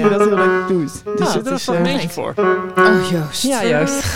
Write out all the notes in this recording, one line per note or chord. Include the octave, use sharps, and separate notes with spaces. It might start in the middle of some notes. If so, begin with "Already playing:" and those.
G#3
G#3
F#3
G#3
F3
G#3
F#3
F#3
A#3
B3
C#4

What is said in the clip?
dat je dat heel leuk doet. Dus Ah, het Zit er een is, eh, fragmentje voor? Oh, Joost. Ja, Joost.